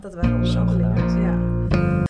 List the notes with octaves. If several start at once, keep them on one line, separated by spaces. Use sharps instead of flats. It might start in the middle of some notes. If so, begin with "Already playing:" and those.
A#1 A#2 F3
A#1 A#2 F3
G1 F2 C3 F3